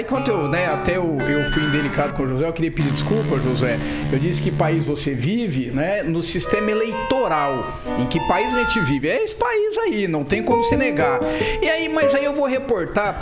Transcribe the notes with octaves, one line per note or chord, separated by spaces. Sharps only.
C#3 C#4 D6
C#2 F#4 G5
D4 F#6
E2 G3
C#5
D2 D3
B4 C#5 D#5
C5 A#5
D#5
B3 D4 D#5
A5 A#5
F6
F4
A#4
D4
B4
D#4
A4
C#5
C#4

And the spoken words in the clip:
E quanto eu, né, até eu, eu fui indelicado com o José, eu queria pedir desculpa, José. Eu disse que país você vive, né, no sistema eleitoral. Em que país a gente vive? É esse país aí, não tem como se negar. E aí, mas aí eu vou reportar,